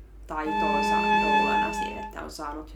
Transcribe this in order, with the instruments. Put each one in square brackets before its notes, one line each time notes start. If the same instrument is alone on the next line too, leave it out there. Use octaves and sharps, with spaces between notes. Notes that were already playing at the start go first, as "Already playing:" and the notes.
[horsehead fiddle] G#3 A5